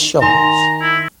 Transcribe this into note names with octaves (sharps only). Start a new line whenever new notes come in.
D#3 G#5 A#5 C6
E4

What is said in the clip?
shoulders.